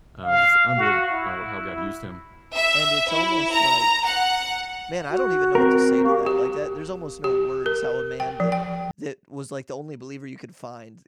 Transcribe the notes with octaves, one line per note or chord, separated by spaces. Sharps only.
F5
F#4
E4
E5
E4
A#5
F#5
F#4
C4 A#4
G4 F5 C#6
G4
G4
A#4
G5
F3
G5